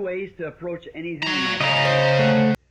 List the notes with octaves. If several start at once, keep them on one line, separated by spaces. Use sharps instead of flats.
F#4 A#5
C#3 D#5 A#5
C5
A3 F#5